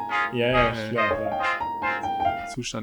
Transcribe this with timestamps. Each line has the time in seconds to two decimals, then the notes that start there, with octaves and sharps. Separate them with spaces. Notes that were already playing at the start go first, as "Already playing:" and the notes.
Already playing: G#5 A#5
0.10 C#4 F4 G#4
0.53 G3 C#4 G#4 D#5
0.96 F4 C5 D#5
1.11 C#5
1.18 D#5
1.25 F5
1.32 G5
1.39 C4 F4 C5 D#5 G#5
1.60 A#5
1.81 C4 F4 C5 G#5
2.03 G5
2.20 G5
2.25 F5